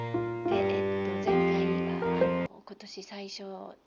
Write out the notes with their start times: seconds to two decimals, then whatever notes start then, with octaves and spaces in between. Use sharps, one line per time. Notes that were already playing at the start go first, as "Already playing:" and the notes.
Already playing: A#2 A#3
0.14 F4
0.45 F4
0.51 G2 G3 G4
1.27 F2 F3 G4
2.02 F2 F3 A#4
2.21 C5